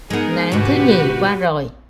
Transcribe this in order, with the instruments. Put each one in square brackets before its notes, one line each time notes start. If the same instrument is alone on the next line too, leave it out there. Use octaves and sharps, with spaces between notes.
[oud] G#3 B3 [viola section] D#4 G#4 A#4
[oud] D2 G#2 B2 [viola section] F#4 G4 B4